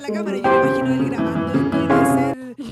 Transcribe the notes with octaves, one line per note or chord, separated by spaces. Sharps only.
G#3
G3
E3 G4 C5 G5
C#3
C3
C#3
E3
E3
C#3
E3
C3 C#4 E4 G#4 C#5 F5
C#3
C3